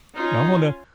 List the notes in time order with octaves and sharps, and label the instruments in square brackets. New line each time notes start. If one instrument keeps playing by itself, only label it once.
[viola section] C#4 F4 [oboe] D#4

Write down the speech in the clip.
然后呢，